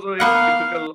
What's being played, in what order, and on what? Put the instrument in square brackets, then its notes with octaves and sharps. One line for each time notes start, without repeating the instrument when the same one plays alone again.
[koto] A#3 B3 F#5 [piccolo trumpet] F5